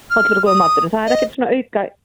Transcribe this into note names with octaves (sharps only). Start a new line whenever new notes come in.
F6
D#6
D#5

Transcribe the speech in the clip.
hollur og góða matur en það er ekkert svona auka